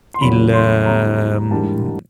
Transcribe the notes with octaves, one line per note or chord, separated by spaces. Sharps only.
C6
E2 C#3 F#3 A#3 B5
C6
D3 G3 B3 E4 A#5
G#2 E3 G3 A#3 D4 A5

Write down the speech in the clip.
il, ehm,